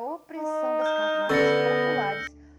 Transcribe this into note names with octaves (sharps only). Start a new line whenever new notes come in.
D#4
F6 G6
D3 B3 C#4 A4 E6 A#6 C#7